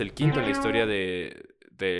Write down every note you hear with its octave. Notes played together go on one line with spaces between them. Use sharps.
D3
C4
C#4